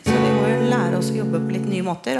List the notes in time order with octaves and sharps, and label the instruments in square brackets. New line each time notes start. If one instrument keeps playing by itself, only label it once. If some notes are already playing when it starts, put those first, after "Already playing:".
[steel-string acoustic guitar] C#3 A3 F#4 B4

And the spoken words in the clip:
Så vi må jo lære oss å jobbe på litt nye måter.